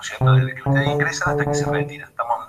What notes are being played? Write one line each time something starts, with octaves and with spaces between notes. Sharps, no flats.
C3
C#3
D3
D3
D3
D3